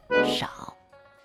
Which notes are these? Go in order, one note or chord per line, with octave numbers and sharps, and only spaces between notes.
D2 D3 G#3 B3 B4